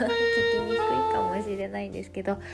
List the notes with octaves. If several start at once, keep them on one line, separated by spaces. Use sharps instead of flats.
A#4
A#4
A4